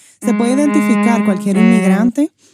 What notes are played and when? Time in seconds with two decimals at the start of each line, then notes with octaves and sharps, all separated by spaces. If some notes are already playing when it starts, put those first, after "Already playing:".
0.23 G#3
0.67 G#3
1.55 F#3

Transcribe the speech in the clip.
se puede identificar cualquier inmigrante